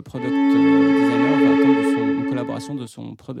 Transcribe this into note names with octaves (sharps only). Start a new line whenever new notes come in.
C#4 A4